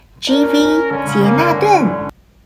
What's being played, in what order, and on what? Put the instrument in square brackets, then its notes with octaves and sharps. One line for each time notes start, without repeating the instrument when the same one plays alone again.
[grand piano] D4 [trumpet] A#4
[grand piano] C#4
C#4
[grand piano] D3 [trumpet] C#4
[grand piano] C#3
[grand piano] C#3 [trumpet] A#3
[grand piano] D3
[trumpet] C#4
[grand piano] E3
D3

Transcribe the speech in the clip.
G.V. 杰纳顿，